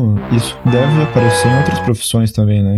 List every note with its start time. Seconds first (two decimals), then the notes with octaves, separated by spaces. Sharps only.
0.16 C2
0.66 A#2 A5
1.14 F#2 B4 G#5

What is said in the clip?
isso deve aparecer em outras profissões também, né?